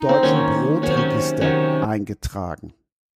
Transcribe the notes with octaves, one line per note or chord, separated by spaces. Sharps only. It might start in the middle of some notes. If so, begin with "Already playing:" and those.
Already playing: D#4
C4
D#3 F#3 A#3 C#4
C3 D#3 F#3 C#4
C4
C#4
C3 D#3 F#3 C#4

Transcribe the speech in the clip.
deutschen Brotregister eingetragen.